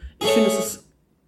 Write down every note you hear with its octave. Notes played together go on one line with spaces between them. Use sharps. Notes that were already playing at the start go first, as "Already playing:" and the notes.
A3 G#4 C#5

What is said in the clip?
ich finde, es ist